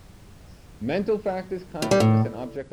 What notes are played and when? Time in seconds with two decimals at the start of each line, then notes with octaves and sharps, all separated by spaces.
1.82 A2
1.91 G3
2.00 A2